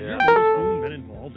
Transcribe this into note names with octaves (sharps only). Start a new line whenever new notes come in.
G5
A#4
A4